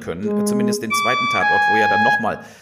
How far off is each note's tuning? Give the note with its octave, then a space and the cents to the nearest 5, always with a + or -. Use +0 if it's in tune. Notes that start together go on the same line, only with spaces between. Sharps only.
G#3 -5
D6 -25
G#5 +0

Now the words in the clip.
können, äh, zumindest den zweiten Tatort, wo ja dann nochmal